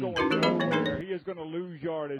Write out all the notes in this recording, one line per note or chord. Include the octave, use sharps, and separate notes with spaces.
C#4 D#4 E4 F#4 A#4 B4
E3 A3 G4 A#4
F#3 G#3 B3 G#4 D#5 B5
E3 A#3 C#5
A3 A#3 D4 D#4 G#4 B4
C#5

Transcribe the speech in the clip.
going nowhere. He is going to lose yardage.